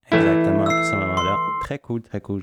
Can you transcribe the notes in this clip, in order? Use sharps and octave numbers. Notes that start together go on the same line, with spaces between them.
E3 A3 E4
E6 C7
C6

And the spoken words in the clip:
Exactement, pour ce moment-là. Très cool, très cool.